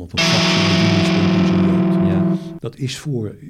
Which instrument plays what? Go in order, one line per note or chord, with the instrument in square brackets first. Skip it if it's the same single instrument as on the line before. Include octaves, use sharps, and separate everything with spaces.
[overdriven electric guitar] E3 F#3